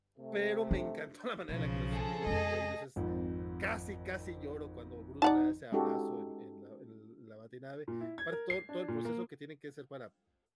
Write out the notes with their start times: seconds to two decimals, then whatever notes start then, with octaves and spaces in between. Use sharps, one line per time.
0.18 C3 A3
0.71 D4
1.49 B1 C#3 F3
1.93 G#4 A4 A5
2.26 F2 G#3 D#5
2.96 G#1 F2
5.22 D#4 D5 F#5 A5
5.72 G#3 C#4 D#4 F#4 G4 A4
7.88 A#2
8.01 E4
8.18 G#6
8.32 A#4
8.50 C7
8.69 D4
8.88 A#2
9.05 A#3